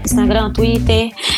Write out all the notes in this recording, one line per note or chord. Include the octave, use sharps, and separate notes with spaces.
B3
B1
B1
F2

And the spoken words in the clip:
Instagram, Twitter.